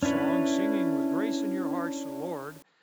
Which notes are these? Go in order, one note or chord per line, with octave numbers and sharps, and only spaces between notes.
C#4 D4 E4 B4 C#5